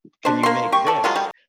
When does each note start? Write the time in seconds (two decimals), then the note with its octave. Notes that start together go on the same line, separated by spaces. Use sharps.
0.25 D4 C5
0.43 A#3 C6
0.72 G4 C#6
0.87 A4 D5
1.04 F#3 G#3 F4
1.16 G3